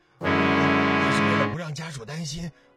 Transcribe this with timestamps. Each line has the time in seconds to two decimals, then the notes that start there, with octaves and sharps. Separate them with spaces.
0.22 F#2 D3 G#3 C#4 E4
1.13 G#2